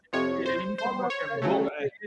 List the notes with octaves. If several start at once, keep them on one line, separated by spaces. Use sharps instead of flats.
F2 C3 F3 C#5
C5
C5
C#5
C#3 F#3 A3